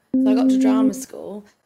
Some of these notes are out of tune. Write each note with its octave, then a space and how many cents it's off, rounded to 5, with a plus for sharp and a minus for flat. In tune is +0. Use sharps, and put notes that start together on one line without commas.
C4 +0